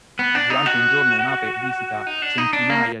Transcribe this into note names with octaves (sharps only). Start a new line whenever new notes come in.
B3
D4
D#4
F#4
D#4
D4
D#4
D4
A#3